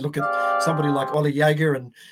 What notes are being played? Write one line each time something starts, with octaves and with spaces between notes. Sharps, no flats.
G#3 C4 G4 D5 F5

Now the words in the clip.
look at somebody like Ollie Jager and